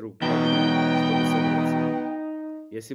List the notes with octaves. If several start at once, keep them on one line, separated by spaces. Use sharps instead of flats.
E2 B2 F#3 B3 D#4 G5